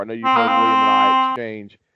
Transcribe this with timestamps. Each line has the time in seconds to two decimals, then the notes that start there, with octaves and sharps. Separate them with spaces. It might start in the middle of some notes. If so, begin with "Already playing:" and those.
0.24 C4
0.36 A#3
0.48 C4